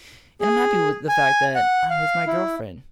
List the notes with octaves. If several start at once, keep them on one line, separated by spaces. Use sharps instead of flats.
G#4
G#5
F#5
F5
E4